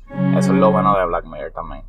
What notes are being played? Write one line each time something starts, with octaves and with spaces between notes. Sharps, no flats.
C#3 F#3 C#4